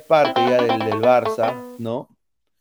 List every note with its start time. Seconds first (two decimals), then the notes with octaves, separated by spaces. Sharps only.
0.25 C4 E4
0.36 C4
0.47 B3
0.59 B3 D4
0.69 C4 E4
0.80 C4 E4
0.92 A3
1.03 B3
1.25 A3
1.43 C4
1.48 B3